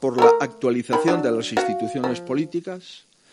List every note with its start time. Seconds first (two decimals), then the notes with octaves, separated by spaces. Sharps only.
0.18 A3 A#4
0.93 D#3 B5
1.08 F#3 D4
1.57 F#4 F5
2.04 F3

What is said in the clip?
por la actualización de las instituciones políticas,